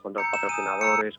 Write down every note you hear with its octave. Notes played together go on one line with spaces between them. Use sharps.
A#5 E6 G6 C#7
E7
G#5 D#6 G6 D#7
A#5 E6 G6 C#7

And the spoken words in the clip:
con todos los patrocinadores,